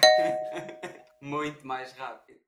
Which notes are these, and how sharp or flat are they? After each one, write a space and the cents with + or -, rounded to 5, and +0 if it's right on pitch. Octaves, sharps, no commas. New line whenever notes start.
D#5 +0 F#5 +0